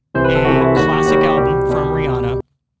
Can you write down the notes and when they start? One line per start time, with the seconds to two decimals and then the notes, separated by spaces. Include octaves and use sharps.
0.15 C2 C3 E3 C5
0.24 B4
0.36 A4
0.45 C2 C3 E3 F#4
0.61 E4
0.76 D#2 D#3 G3 F#4
0.92 G4
1.06 D#2 D#3 G3 F#4
1.21 G4
1.37 C2 B2 G3
1.69 B2 G3